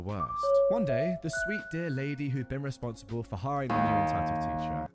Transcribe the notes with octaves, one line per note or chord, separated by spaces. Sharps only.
D6
C#5
E5
F#6
D#2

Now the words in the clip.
worst. One day, the sweet dear lady who'd been responsible for hiring the new entitled teacher